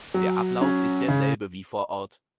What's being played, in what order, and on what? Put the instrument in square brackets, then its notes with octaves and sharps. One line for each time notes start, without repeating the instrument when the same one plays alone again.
[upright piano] F#3
C#4
C#3